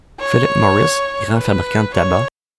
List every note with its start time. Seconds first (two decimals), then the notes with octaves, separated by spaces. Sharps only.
0.20 C#5
1.37 B4
1.95 C#5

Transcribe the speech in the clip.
Philip Morris, grand fabricant de tabac,